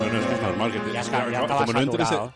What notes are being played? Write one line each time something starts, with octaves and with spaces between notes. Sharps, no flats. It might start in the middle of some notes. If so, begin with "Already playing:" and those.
Already playing: A#2 G#3 C#5
C4
A#2
G#3
A#2
A#2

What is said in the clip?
No, no, es que es está- normal. Que te- es que está- acaba- como, no entres, saturado.